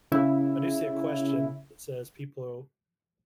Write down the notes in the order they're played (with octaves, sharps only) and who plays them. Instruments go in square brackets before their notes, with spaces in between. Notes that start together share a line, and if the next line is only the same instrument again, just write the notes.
[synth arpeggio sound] C#3 E4